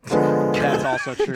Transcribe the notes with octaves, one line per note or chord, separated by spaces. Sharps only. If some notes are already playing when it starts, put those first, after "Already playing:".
D3 F3 G#3 B3